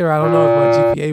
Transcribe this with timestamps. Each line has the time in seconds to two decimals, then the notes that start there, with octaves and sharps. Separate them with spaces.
0.22 A#2